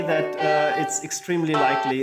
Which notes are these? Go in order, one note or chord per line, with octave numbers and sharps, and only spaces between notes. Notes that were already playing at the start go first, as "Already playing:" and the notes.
Already playing: D3 D4
F#4
G4
A3 G4 A4